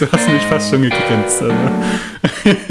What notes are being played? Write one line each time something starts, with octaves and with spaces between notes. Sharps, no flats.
A#3 C5 D5
G#2 F3 D#5 C6
F#4 A#4 B4 D5 F5 G5
F#3 A3 A#3 D4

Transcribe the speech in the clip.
Du hast mich fast schon gegrinst. Also.